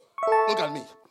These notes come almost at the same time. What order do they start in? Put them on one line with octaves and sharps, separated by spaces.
C#6 E5 A4 A5